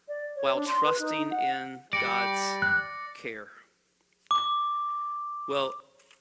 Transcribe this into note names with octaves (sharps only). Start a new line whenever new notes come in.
D5
C#5
D4
C6
B4
D#4
F#5
G3 D5 A#6 C#7 D7
F#6
D6